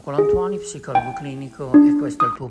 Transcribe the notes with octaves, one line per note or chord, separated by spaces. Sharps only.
G#4
G5
D4
D#6